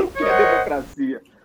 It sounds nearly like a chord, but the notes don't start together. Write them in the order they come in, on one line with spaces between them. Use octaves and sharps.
C#5 A#4 D#5 C5 F#5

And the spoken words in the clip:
não quer democracia.